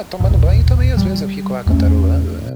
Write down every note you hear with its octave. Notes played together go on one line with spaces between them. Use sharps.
D#1 A1
G3
E2 A3 C#4